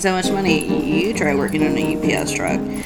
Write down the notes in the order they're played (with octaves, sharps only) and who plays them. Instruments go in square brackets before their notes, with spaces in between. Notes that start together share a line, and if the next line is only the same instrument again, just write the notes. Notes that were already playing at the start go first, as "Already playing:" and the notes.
[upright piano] D#3 [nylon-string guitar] G#3 C4
[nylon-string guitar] G3 A#3
[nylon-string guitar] G3 A#3 [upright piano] G#3 D4 G#4
[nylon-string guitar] G3 A#3
[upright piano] G2 [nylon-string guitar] G3 A#3
[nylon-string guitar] D3
[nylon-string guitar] D#3 [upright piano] F3 A#3 D#4
[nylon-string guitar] D#3 G3
[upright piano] D3 [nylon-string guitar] F3 G#3
[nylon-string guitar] G#3 C4
[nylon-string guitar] G3 A#3 [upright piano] G#3 C4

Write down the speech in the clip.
so much money? You try working on a UPS truck